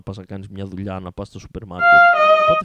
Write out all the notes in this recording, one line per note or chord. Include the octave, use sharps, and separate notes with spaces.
F5
D#5